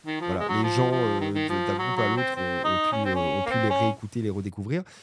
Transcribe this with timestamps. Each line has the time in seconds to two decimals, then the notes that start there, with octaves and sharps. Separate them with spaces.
0.06 D#3
0.21 F3
0.39 G#3
0.48 F#3
0.63 F3
0.92 F3
1.20 D#3
1.35 D#3
1.49 F3
1.79 F#3
1.97 F#3
2.17 C4
2.36 C4
2.64 D#4
2.92 C#4
3.05 C4
3.15 C#4
3.46 A#3
3.50 C4
3.70 C#4